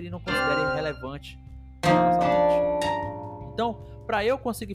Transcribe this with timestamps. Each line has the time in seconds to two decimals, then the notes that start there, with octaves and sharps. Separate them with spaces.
0.27 C4 D4 G4 C5 D5 F6
1.83 F3 A#3 D#4
2.21 C#3 D4 A5
2.81 A#5